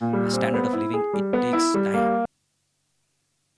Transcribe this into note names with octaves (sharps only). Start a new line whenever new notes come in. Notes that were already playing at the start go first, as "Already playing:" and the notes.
Already playing: A#2
G3
C4
B3
E4
G#4
G3
B3
E4
G3
A#3